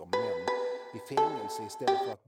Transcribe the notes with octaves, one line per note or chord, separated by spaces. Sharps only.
B4
B4
A4
G4